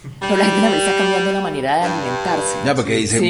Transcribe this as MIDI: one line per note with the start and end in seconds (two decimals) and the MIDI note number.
0.22 1.64 55
1.82 2.69 43